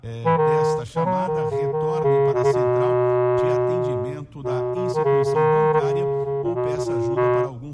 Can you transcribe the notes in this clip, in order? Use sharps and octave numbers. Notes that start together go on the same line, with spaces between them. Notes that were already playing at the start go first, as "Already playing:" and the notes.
E3
D#3
E3
F#3
D#3
C#3
D#3
C#3
B2
C#3
B2
B2
B2
D#3
C#3
C#3
D#3
D#3
C#3
C#3
A#2
B2
B2
A#2
B2